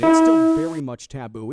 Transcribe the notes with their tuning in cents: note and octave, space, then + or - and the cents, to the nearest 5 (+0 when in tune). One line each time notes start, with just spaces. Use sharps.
E4 -30